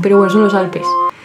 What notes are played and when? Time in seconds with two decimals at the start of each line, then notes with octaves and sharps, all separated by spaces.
0.11 F4 C5 C#6 F6
0.83 C6 D#6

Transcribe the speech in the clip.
Pero bueno, son los Alpes.